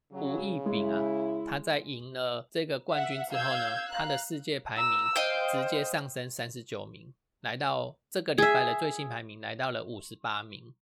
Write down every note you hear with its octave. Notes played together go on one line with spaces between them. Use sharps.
C#3 F#3
G#3 E4
E5 F#5
F5 E6 G6 G#6
F5 A#5 F#6
A#5 E6
C5 D#5 F5 G5
G#4 E5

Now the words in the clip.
吴亦丙啊，他在赢了这个冠军之后呢，他的世界排名直接上升三十九名，来到这个礼拜的最新排名来到了五十八名。